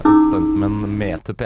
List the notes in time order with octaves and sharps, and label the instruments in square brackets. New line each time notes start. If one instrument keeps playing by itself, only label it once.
[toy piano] C#4 D#4 E4 G#4 D6 E6